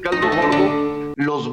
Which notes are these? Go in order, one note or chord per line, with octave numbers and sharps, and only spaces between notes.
D#4
A3
D#4
D3
D3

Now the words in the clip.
caldo gordo, los